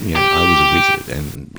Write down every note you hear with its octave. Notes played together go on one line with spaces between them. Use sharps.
G4